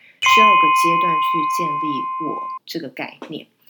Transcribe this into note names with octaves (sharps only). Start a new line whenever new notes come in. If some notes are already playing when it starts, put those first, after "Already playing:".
C6 C7 C#7 D#7 F#7